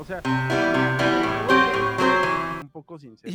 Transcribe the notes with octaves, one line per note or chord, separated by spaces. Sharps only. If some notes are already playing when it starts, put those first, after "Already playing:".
C3
E3 G3 B3 E4
C3
E3 G3 B3 E4
A2
F#3 C4 G4 C5
A2
F#3 C4 G4 C5
E3